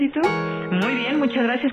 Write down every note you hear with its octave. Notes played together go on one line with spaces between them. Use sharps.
E3 G#3 A#4 C#5 F#5 G#5
A#3 A#4 C#5 F#5 B6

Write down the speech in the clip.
¿Y tú? Muy bien, muchas gracias.